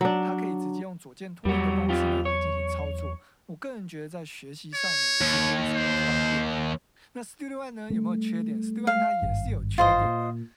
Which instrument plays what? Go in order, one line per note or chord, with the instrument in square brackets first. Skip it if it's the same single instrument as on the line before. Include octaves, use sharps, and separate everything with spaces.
[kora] F#3 D4
[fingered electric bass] E2 F#3 [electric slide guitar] G3 F#4
[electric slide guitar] C4 F4 G4
C#5
[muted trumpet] C#5
[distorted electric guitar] D#2
[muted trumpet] C5
[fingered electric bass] G3 A3
[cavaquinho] F5
[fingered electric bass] G#1 G2
[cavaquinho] F4 C5 D#5
[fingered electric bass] A#2